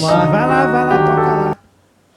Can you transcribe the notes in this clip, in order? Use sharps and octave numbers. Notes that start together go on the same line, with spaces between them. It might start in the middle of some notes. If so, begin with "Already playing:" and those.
D#2 D3 F#3 D#4
F#4
D#2 D3 F#3 G4
A4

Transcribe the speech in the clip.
Vai lá, vai lá, toca lá.